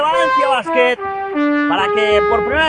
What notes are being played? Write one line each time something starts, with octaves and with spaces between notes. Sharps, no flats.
C5
E4
G4
D4
G#4